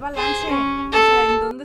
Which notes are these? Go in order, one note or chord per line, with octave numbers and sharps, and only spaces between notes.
G#4 C5
C#4
A4